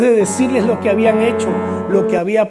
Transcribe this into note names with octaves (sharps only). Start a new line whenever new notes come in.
F#2
F#3
F#2
A3
F#2
A3
F#2
F#2
A3